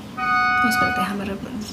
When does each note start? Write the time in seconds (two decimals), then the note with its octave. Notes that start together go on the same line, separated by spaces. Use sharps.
0.18 F#5 D#6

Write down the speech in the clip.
no, espérate, déjame